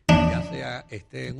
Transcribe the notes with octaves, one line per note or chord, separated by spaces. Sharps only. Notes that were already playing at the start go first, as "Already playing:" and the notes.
D4